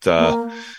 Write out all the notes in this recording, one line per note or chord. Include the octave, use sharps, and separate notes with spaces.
A#3